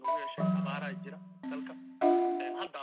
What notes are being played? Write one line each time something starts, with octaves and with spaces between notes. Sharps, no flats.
E5 B5
E3 F#3
C4
D4 F4 D#5 E5 F#5